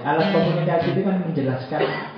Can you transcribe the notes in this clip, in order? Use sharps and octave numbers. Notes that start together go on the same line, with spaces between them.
G3
D#3
C#3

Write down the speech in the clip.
Alat komunikasi itu kan menjelaskan